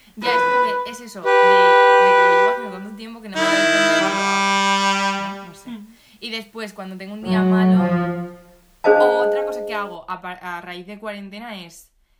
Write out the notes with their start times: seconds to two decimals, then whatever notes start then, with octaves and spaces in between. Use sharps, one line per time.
0.23 B4
1.25 G4 B4
3.36 D#3 E4
4.00 G3
7.26 F#3
7.76 F3
8.84 D4 G#4 C5 D#5 F5 A5